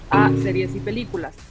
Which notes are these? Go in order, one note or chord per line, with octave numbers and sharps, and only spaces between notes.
A#2 D3 C4 C#4 F#4 A4